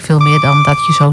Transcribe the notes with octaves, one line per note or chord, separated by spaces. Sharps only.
D6